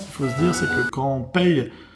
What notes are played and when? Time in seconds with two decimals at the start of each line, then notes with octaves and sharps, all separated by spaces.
0.22 F3 E5
0.37 G#3 B3 D4 G4
0.52 F3 F#5
0.67 G#3 B3 D4 G4